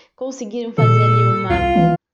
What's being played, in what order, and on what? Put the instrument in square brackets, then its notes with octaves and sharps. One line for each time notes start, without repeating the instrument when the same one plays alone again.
[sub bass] A#2 [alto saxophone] A4
[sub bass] C2 [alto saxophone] F4
[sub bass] E3